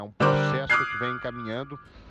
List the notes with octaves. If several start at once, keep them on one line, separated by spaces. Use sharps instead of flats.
D3 G3 A#4 C5 D6 F#6
D6 D#6 F6 F#6 G#6 C7